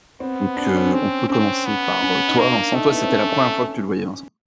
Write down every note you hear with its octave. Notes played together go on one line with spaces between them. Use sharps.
B3 C4
D4
C#4
C4
C#4
C4
C4 C#4
B3
C#4
D#4
A#3 D4
A3 D#4
E4
B3
C4
C#4
C#4